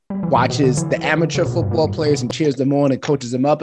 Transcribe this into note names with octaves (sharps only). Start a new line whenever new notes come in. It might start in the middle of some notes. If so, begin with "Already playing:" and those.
G3
E3
A#2
B2
D3
E3
E3
E3
D3
C#3
A#2
B2
G2
A#2
G2
B2
C#3
B2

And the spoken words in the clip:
watches the amateur football players and cheers them on and coaches them up.